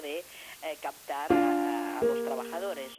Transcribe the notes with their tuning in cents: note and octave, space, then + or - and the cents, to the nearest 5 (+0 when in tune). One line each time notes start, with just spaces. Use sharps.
D4 -10 F4 +0
A#3 +15 G#4 -45